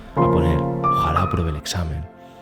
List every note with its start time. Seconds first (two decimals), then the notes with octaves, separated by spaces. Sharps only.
0.16 C#3 F3 A#3 C6
0.84 D6
1.16 D#6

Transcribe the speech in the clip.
a poner ojalá apruebe el examen